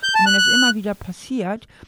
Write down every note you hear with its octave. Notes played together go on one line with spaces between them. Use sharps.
G6
A5
F#6
F#6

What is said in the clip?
Und wenn das immer wieder passiert,